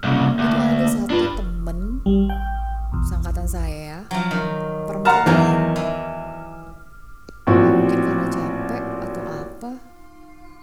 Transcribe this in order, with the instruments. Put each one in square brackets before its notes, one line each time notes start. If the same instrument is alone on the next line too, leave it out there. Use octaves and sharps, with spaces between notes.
[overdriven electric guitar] C2 C#3 [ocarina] A#3
[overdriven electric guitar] D2
[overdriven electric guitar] D4 B4 [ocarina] F4
[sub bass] F1
[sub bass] A1 [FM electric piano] G3
[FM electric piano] G5
B1 E2
[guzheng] F3 F#3
D#3
[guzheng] F5 A5 [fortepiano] F#5 A#5 F6
[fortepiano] E2 [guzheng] D#3 E3 F#3
[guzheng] E3
[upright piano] A1 A#2 F3 C4 F#4 C#6